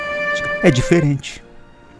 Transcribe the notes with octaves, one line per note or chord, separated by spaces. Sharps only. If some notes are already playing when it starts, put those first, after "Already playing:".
Already playing: D5
C5